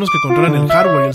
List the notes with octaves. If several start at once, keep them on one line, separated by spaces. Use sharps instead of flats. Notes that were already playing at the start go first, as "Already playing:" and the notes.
D6
F4
D3
E5
C#5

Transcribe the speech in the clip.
los que controlan el hardware y el